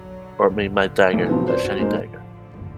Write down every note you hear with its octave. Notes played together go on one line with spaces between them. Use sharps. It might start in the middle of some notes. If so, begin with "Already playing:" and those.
B1 E2 A4
C3 F3 F#3 B3 C4
C5 D5
F#4
G#3 A#3 D#4 C5